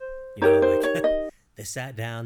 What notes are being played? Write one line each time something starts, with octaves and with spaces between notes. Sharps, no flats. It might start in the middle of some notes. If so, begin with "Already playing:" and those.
Already playing: C5
D#4 G4 A#4 C#5
C5
C#5
D#5